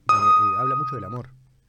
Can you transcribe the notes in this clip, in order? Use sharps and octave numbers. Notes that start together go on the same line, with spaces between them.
D#6